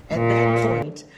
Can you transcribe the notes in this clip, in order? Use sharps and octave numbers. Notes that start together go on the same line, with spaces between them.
A#2